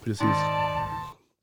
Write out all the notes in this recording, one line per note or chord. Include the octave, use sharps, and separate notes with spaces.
G#2 D#3 D5 A5 C6